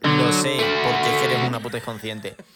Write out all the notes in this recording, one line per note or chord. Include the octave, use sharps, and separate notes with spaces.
D3 F#3
A3 F#4